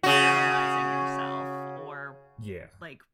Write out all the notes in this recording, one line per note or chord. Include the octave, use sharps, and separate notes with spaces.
C#3 F#4